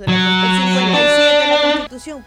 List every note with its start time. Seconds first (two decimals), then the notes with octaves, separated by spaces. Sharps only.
0.08 F#3
0.93 D4